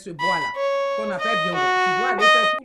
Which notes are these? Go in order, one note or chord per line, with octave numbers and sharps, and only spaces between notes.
B5
C#5
D#5
F#4
D#5